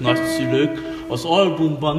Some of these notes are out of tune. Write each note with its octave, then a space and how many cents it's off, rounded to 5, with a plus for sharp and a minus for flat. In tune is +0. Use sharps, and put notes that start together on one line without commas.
E4 -30